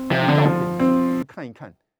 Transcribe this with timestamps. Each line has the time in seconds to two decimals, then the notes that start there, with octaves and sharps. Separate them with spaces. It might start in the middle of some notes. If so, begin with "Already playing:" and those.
Already playing: C4
0.11 C3 F3
0.28 D3
0.45 F3
0.80 C4